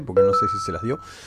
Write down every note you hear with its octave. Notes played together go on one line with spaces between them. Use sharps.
B4
E6